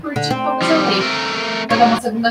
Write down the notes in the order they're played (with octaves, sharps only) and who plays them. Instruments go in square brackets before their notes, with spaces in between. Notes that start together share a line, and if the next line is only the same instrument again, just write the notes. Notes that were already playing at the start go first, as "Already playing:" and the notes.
[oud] D3
C4
[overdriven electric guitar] F3 G3
A3 A#4
[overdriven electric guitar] G#2 F#3 [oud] C#5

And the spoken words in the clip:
curtinho, talvez eu leia. Pra dar uma segunda